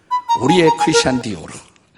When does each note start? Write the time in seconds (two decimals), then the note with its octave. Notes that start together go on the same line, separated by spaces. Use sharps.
0.11 B5
0.29 A#5
0.48 G#5
0.67 A#5
0.80 G#5
0.93 A#4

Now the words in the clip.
우리의 크리스찬 디오르.